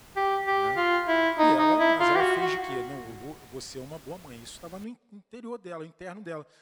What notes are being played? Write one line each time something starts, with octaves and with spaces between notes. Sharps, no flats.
G4
G4
F4
E4
D#4
D#4
E4
F4
G4
F#4
F#4